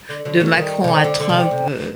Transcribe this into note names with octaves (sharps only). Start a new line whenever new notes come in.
D3
D3 F#3
F#3 A3
D#3 G3
C3
D3
D3
D3
C3 D#3
D3
C3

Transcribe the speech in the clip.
de Macron à Trump